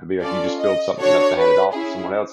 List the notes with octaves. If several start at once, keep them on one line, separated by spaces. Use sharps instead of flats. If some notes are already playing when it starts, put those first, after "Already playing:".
C#4 F4 A4 D5
D#5
D4 F#4 A4 C#5
B4
C#4 E4 G#4